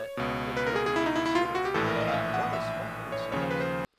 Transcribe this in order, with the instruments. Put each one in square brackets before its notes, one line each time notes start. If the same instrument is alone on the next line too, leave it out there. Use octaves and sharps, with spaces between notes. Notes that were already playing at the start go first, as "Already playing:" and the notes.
Already playing: [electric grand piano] C#5
C#2 B2
B4
A#4
G#4
G#4
E4
D#4
E4
E4
F4
F4
F#4
G4
A#1 A2 E3 A4
A#4
D5
D#5
F5
E5
F#5
E5
C#5
D#2 C#3 F3 C#5
C5
B4
C5